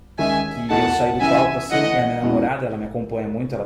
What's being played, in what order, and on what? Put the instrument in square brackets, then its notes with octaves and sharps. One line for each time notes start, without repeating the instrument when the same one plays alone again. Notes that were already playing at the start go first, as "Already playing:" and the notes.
[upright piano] D#3 G#3 C#4 [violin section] E5 G#5
[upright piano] E2 B2 A3 D#4 [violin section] F#5 A5
[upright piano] C#2 C#3 E3 [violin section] E5 G#5
[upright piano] E3 A3 D#4 [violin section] D#5 F#5
[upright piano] E2 B2 G#3 C#4 E4